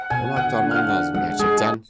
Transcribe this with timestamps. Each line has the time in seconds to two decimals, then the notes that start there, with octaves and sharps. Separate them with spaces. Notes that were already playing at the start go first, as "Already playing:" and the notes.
Already playing: F#5
0.10 B2 G#5
0.36 D3 F#5
0.63 D4
0.71 F5 F#5
0.88 D4
1.15 G#3 F#5
1.39 G#3 G#4
1.57 G#4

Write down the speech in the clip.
Onu aktarmam lazım gerçekten.